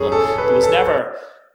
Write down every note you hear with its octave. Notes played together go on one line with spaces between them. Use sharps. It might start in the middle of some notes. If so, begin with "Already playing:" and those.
Already playing: F#2 G#4 C#5
A4
B4
A4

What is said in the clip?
but there was never.